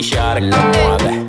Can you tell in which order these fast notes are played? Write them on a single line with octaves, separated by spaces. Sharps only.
C4 D3 A3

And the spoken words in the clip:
shark lo mueve.